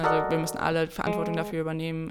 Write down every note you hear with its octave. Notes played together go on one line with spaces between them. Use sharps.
F#4 A4 A#4 D5 D#5 F#5
G#3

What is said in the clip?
Also wir müssen alle Verantwortung dafür übernehmen.